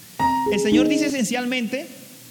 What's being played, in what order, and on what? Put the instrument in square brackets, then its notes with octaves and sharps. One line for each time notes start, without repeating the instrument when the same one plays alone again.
[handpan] C4 [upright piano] A#5
[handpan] G#4
D#4